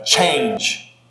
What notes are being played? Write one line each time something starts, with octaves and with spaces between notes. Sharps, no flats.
A4
B4 F5
A4 E5
F5